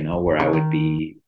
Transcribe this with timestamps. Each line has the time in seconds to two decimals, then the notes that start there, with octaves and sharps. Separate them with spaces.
0.12 F2
0.26 G2
0.39 C#3
0.53 D#3